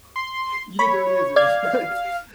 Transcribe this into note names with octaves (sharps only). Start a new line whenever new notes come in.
C6
C#5 B5
D5 F5 G#6